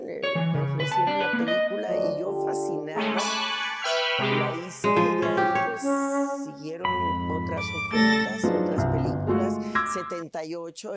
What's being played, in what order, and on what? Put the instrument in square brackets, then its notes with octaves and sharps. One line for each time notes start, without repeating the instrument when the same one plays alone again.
[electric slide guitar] C#5
E3
C#3
B4
A5
D4
B4
A#3
D#5
[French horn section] D2 F3 F#3 D5 D#5
D3 F4 G4
[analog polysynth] G#3 A3 C#4
G#5 A5 B5 C#6 D6 F#6
B4 E5 G5 B5 C#6 F6
C3 G#3 G4
[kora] G#3
F3
C#4
G4
C#5
[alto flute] C#4
[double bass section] F2 G#2 [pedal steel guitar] B5
[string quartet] D6
[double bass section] C#3 G3 A3 [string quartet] A4 A6 A#6
[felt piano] F3 F#3 D4 D#4 G#4 B4
C2 C3 F3
G1
G#3 A3 F4 F#4
C6 D6 E6 G#6 A#6